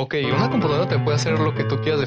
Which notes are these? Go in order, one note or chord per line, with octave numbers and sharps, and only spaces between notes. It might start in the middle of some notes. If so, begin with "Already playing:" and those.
D3
C3
E3
D3
C3
B2
B2
A2
B2
A2